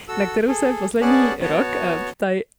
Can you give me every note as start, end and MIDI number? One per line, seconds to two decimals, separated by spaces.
0.08 0.37 66
0.08 0.37 69
0.08 0.37 88
0.48 0.87 68
0.48 0.87 69
1.01 1.33 59
1.01 1.33 61
1.01 1.33 68
1.01 1.33 74
1.01 1.33 78
1.01 1.33 81
1.42 2.09 59
1.42 2.09 66
1.42 2.09 73
1.42 2.09 81